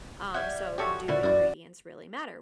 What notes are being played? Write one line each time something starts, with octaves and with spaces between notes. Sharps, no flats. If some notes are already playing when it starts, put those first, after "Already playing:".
G3 C#5 E5 F#5
F3 F#4 G4 A4 C#5 E5
A#2 D3 E4 F#4 D5
F#2 E4 F#4